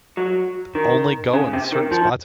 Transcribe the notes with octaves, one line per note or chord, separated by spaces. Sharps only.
F#3
D#3
C#3
C3
D#3
F3